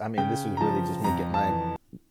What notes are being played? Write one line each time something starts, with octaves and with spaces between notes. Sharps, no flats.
C#3 G5
A#5
F3 A5
F2 A#5
A5
E3